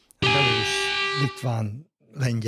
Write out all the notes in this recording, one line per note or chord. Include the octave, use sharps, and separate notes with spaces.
G4 G#5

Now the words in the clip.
belorusz, litván,